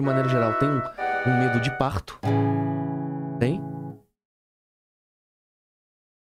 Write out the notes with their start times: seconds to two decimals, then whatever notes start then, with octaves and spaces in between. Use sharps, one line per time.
0.05 D#4 E4 F#4 B4 E5
0.99 E2 G4 D5 D#5 F#5
2.23 A2 C#3 E3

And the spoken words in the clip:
maneira geral, têm um, um medo de parto? Tem?